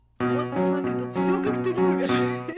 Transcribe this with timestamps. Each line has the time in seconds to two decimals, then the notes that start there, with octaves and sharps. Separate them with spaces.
0.20 B2
0.52 F#3 C#4
0.84 B2
1.15 F#3 C#4
1.46 B2
1.78 F#3 C#4
2.09 B2